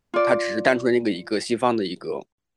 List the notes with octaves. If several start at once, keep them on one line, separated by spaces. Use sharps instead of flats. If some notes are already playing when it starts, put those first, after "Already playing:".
F4 D5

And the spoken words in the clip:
它只是单纯一个一个西方的一个